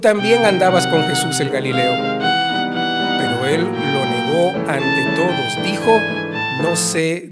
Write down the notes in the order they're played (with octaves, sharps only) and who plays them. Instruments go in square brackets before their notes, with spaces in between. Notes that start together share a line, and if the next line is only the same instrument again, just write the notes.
[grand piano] C3 [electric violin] G5
[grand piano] D#3
F#3
[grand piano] C3 [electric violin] F#5
[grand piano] D#3 F#3
C3
D#3 G#3 C4
[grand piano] C3 [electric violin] F5
[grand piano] D#3 G#3 C4
[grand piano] E3 [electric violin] F#5
[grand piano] G3 B3 D#4
[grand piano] E3 [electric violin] F#5
[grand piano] G3 B3 D#4
A2
F#3 A#3
[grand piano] A2 [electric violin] G5
[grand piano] F#3 A#3
C#3
E3 A3 C#4
[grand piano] C#3 [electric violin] A5
[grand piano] E3 A3 C#4
[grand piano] G#2 [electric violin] G5
[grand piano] E3 A3 D4
[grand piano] G#2 [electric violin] G#5
[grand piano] E3 A3 D4
[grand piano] A2 [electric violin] A5
[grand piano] F3 A3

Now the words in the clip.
también andabas con Jesús el Galileo. Pero él lo negó ante todos, dijo, no sé